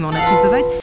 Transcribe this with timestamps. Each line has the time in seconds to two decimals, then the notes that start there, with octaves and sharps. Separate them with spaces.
0.12 A4
0.15 F#5
0.19 F5
0.23 B4
0.26 F4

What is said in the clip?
monetizovať,